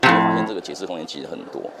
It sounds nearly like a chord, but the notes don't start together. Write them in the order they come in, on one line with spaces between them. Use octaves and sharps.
C3 F2 A2